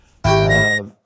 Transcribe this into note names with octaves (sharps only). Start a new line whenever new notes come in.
G#1 E4 F#4 G4 G5
A#6